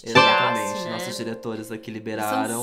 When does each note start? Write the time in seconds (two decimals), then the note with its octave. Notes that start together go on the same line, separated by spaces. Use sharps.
0.15 C5 D5 A5